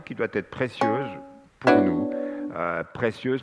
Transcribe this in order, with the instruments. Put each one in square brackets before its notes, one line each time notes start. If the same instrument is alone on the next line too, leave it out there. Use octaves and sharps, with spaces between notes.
[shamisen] C#4
[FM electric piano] B3 D4 C#5 [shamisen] E4 F#4 D5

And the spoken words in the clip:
qui doit être précieuse pour nous, euh, précieuse